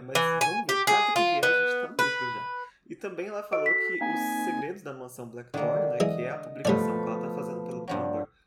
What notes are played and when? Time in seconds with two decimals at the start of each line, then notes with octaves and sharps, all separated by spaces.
0.15 E3
0.41 G#5
0.69 G4
0.87 G#4
1.16 F4
1.43 B3
1.99 B4
3.52 F#4 A4 D#5 D7
3.66 B6
4.01 A#3 C4 D#4 G#5
5.54 D3 D#3 A#3 A#4
6.00 E3 G#3 D#5
6.65 G2 B2 F3 A3 B4 C#5 D5
7.88 G2 F3 F#3